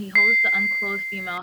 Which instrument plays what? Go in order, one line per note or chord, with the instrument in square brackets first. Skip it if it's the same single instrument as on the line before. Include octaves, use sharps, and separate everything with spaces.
[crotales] C7